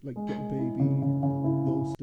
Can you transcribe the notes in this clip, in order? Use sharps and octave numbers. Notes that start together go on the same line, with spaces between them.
G#3
G#3
E4
C#3
C#3
C#3
E4
E4